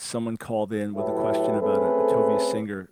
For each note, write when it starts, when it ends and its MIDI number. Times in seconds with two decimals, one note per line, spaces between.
0.96 1.59 45
0.96 1.59 54
0.96 1.59 64
0.96 1.59 67
0.96 1.59 69
0.96 1.59 71
1.60 2.61 57
1.60 2.61 60
1.60 2.61 61
1.60 2.61 68
1.60 2.61 69
1.60 2.61 71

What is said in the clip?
someone called in with a question about a, a Tovia Singer